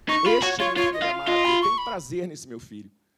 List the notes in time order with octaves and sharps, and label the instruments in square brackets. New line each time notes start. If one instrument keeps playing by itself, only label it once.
[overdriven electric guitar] D#4 [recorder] C#6
[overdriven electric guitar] F4 [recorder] B5
[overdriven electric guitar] F#4 [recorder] C#5
[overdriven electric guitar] F4 [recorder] C#5
[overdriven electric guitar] F4 [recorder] C#5
[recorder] D#5
[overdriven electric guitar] F4
[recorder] F5
[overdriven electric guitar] F4 [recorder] D#5
[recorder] B5
C#6
B5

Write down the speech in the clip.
este é meu filho amado, eu tenho prazer nesse meu filho.